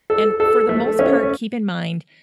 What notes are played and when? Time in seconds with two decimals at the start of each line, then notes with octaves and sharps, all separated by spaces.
0.10 A4
0.40 A4
0.69 A3
0.99 C#4